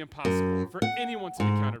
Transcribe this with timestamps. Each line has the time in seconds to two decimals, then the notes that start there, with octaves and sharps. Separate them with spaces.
0.25 F#2
0.82 F#5
1.40 G#2